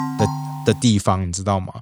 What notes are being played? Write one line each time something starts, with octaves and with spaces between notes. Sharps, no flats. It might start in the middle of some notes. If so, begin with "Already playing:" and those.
Already playing: D3 C4 F#5 A5 C6
D3 G5 A#5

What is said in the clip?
的的地方，你知道吗？